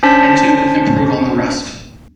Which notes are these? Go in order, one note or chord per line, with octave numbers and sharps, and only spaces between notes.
C#4 D4 C5 A5 B6